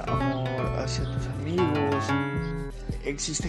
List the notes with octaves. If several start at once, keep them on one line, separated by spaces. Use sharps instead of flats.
B2 A3
C#4
B2
B3
B2 A3
B2
C#4
G2
G2 B2
A2
C#4
A2
C#3 D4
E3